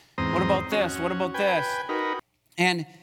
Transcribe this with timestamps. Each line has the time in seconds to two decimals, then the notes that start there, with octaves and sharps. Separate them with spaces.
0.18 E2 G#2 C4 C5 A#5 D#6
0.72 C#4 F#4
1.34 B4 G5 G#5
1.89 D#4 F#4 A#4 B4